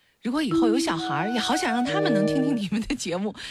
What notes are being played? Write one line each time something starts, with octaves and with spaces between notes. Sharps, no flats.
E4
F#5
D#3 D5